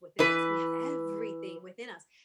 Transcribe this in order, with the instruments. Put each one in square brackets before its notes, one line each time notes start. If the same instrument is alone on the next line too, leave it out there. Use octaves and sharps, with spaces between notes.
[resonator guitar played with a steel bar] E3 B4